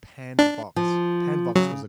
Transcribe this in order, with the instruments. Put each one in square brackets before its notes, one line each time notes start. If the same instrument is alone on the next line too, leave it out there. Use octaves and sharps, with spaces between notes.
[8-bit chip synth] D4
[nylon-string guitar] F3
[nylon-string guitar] C#3 [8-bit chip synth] F#3